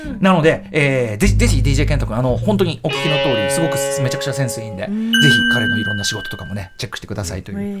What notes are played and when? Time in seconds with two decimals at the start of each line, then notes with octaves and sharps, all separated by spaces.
0.04 G3
1.23 G#1
2.29 A#2
2.91 G#4 C#5
5.13 G6 F#7